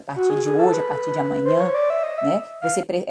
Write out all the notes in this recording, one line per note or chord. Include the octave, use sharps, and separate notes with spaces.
F#4
G#4
G#4
A4
B4
C5
C#5
D5
E5
D#5
E5
F5